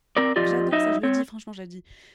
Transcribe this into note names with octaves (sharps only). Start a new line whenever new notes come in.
C4 A#4 D5
F2 F4 G4 D5 D#5
F#3 D#4 D#5 E5
C4 C#5